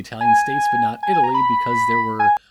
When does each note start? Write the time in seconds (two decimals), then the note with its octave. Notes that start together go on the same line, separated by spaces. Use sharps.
0.21 G#5
1.03 G#5
1.14 G#5
1.24 A#5
1.34 B5
2.19 G#5